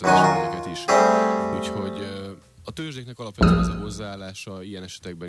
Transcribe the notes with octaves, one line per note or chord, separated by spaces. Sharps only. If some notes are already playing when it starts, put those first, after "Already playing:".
F#2 D#3 F#4 G#5
F4
G3 A3 C4 G4 G#4
A#1 D#6